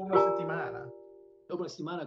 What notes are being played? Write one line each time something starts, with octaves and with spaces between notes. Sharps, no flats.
F4 G4 A#4 D5 G#5 A#5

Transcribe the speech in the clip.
una settimana dopo una settimana